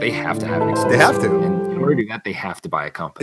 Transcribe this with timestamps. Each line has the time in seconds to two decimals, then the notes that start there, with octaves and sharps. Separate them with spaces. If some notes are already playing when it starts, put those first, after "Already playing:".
Already playing: D3 D5
0.12 F4
0.30 A2
0.48 E3 B4
0.60 A4
0.66 E3
0.72 C5
0.84 G3 B4
0.97 G4
1.03 G3
1.09 G4
1.21 F3
1.39 F3
1.58 A4
1.76 F3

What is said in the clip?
They have to have an exclusive. They have to. And in order to do that, they have to buy a company.